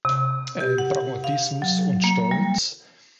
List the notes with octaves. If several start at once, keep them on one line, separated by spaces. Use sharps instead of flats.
C3
G4
F#5
F5
F#3
A#3
G3